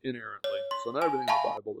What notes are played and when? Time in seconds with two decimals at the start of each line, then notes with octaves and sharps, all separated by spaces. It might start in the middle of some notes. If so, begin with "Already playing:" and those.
0.44 C#5
0.71 C6
1.02 G#5
1.28 E5 F5 G#5 A5 B5 C#6